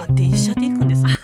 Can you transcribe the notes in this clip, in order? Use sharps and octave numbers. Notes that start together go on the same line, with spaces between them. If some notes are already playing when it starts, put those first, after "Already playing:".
C3
G#3
B3
C3